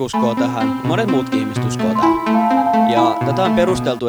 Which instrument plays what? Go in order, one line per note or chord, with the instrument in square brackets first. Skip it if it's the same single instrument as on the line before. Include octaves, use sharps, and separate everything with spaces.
[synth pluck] A3 [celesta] G#5 B5
[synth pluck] C4
C4
B2
C4
C4
B2
A3
[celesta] C6
[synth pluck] E4 [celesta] G#5 B5
[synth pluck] A3
[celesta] F5 A5
[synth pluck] C4
[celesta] G#5
F5 A5
[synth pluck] A3
[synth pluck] E4 [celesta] G#5 B5
[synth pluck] B2
A3
B2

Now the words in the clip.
uskoo tähän, ja monet muutkin ihmiset uskoo tähän. Ja tätä on perusteltu